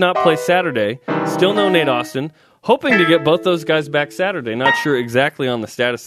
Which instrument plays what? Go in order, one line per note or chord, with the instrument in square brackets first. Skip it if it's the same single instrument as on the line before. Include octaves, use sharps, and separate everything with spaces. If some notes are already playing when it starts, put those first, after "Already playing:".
[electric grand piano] G4 D#5 E5 F#5 C6 D6
B4
C3 D#3 E3 G3 C4 D4
D#4 F#5 A#6
[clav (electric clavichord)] E4 A4 E5
[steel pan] A#5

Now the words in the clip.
not play Saturday. Still no Nate Austin. Hoping to get both those guys back Saturday. Not sure exactly on the status